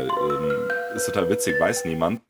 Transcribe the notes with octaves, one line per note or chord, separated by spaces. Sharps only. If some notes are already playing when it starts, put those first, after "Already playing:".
Already playing: F5
C6
B4
E6
B4
F6
F5 G6
B4
B4
B4 A6
G5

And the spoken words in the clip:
Ähm, ist total witzig, weiß niemand.